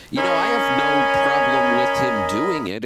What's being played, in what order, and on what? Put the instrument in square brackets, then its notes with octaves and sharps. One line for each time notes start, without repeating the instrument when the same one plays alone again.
[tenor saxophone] C#4 [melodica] A#4 D#5 B5 [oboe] G#5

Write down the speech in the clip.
You know, I have no problem with him doing it.